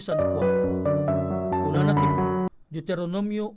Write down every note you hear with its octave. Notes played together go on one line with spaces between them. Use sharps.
D#5
F#2 D5
F#3 B4
F#2
D3 D5
F#2 E5
F#3
F#2 A5
D3
F#2 B5
F#3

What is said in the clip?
sanikwa. Kunana ti Deuteronomio